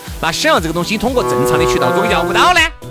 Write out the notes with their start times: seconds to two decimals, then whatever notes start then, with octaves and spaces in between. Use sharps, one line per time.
1.14 B2 B4
1.79 F3
2.22 F4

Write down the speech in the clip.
那想要这个东西，通过正常的渠道，如果要不到呢？